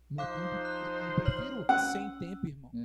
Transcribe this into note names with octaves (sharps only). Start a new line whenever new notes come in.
F3 D#4 C5 F5 D6 F#6
F#6
C#5 F6 F#7
C#4 F#5 E6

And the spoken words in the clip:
Meu tempo, eu prefiro. Sem tempo, irmão.